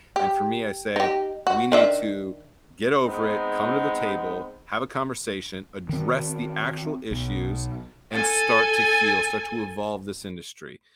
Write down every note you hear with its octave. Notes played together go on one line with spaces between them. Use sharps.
G4
D#4 G4
F#4
D#3 D4 E5
G#3 B3 C4 D#4
D#3 C4
B1
A4 G#5